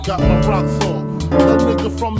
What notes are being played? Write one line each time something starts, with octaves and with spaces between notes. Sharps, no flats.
A2 D3 D5
F3 C#4 D4 A4